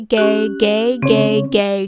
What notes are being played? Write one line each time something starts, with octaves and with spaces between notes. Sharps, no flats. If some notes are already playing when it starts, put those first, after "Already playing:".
C#4 G4 F#6
C#3 C4 C#4 C#5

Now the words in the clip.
gay, gay, gay, gay,